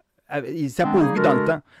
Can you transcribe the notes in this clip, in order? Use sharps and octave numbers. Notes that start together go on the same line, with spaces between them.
D#3 G#3 B3 C4 D4
G3 A#3 D#4 G#4
C#3 G#3 D4 F#4 A4 A#4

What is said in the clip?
il s'appauvrit dans le temps.